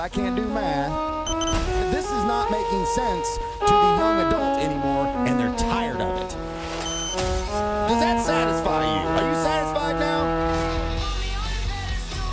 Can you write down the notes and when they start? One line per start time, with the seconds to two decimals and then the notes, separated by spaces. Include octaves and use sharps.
0.13 B3
0.52 C#4
0.91 D#4
1.29 E4
1.68 F#4
2.07 G#4
2.46 A#4
3.62 G#4
4.01 E4
4.41 C#4
4.79 C#4
5.18 B3
5.57 A#3
5.95 F#3
6.34 E3
7.12 F#3
7.51 G#3
7.89 A#3
8.28 E3
8.68 D#3
9.06 E3
9.44 D#3
9.83 E3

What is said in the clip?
I can't do math. This is not making sense to the young adult anymore, and they're tired of it. Does that satisfy you? Are you satisfied now?